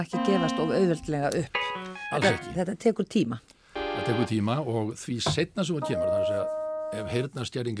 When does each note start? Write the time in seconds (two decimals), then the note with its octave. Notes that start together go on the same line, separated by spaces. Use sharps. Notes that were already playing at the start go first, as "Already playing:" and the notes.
0.13 A#3 C4
1.55 G#4 B4 C#5
1.75 F#3
1.95 G#5
2.22 D#4 F#4 G4 C#5 F#5
2.37 F4
3.76 D4 F4 G4 G#4 G5
5.82 D#4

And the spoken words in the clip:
ekki gefast of auðvöldlega upp. Alls þetta, ekki. Þetta tekur tíma. Það tekur tíma og því setna sem hún kemur, þar að segja, ef heyrnastjæring